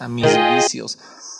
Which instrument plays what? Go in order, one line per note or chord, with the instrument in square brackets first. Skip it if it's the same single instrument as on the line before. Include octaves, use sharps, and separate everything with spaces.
[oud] D#3 [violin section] F4 G#4 D#5 G5